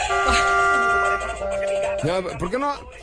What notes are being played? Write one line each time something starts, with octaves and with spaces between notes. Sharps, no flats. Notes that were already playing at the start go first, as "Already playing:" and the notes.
G4 F5
G3